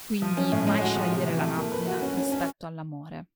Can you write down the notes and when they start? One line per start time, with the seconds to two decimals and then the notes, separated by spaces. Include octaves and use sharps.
0.22 F3
0.37 C#4
0.52 A2
0.67 G#3
0.82 F#4
0.96 F3
1.12 C3
1.26 E3
1.41 A3
1.57 A#3
1.72 B4
1.87 F#4
2.02 C#4
2.17 C#4
2.32 C#4